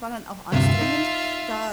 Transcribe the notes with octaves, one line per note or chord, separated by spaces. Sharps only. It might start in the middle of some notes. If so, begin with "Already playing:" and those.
D2 G2 C3 F4 E5
D#4